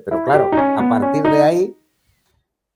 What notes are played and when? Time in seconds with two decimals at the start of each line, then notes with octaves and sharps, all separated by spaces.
0.11 E4
0.34 G4
0.52 D#4
0.57 C#4
0.80 B3
1.02 C#4
1.25 D#4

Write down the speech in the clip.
Pero claro, a partir de ahí,